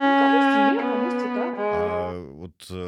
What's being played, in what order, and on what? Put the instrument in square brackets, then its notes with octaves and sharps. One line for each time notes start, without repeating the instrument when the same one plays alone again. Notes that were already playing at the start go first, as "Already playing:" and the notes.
Already playing: [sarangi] C#4
B3
G#3